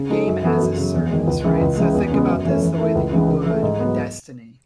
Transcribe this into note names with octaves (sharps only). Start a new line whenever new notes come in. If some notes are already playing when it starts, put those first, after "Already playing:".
Already playing: C#3
G#3 D#4 A4
F#2
E3 B3 F#4 A4
F#2
C#3 F#3
E2
D#3 G#3
C#2
C#3 E3 G#3
C#2
C#3 E3 G#3
E2
C#3 G#3 B3
F#2
E3 A3 C#4
E3
A3 E4 A4
C#2
C#3 E3 G#3
C#3
E3 A3
G#2
F#3 B3